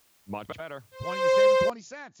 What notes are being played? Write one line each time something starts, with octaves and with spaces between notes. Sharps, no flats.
C5